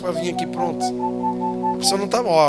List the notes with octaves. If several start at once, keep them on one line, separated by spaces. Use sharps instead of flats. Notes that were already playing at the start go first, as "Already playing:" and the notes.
Already playing: B2 F#3 B3
E5
F#5
G5
F#5
A5
A5
A5
A5
G5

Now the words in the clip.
para vir aqui pronto. A pessoa não está. Ó,